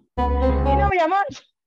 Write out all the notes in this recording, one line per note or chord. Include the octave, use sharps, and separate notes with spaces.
C#2 B3
C4
C#3
C#4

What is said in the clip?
Y no había más.